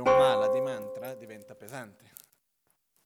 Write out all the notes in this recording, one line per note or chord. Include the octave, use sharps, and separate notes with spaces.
C#4 G#4 C5 C6 C#6